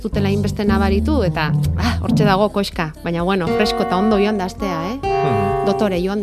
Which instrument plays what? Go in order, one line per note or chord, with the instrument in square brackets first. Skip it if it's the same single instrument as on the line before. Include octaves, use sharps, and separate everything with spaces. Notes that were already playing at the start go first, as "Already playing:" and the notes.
[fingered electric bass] D2 G2
D#2 A3
D#3
D3 F#3
E2 G#2
D3 E3 A3 B3
[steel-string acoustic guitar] A#3 [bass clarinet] F#4
[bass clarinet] C#4
[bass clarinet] C#3 [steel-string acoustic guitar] G4